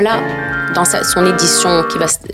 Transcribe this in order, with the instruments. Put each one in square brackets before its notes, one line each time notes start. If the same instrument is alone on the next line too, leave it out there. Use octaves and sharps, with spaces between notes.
[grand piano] C#3 E3 A3 D4 F4 [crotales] A#6
[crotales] A6
G6
F6
F6
E6
[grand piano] D3 G3 A#3 [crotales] D6
[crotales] D6
C#6
D6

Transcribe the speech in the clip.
là dans son édition qui va